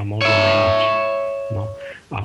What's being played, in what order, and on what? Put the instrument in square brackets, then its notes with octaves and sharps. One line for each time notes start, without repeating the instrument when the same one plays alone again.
[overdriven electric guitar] C#5 E5